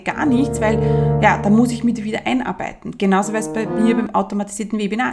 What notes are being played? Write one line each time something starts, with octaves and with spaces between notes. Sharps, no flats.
D2 A#2 D3 A3 A#3
D#3
F3 B3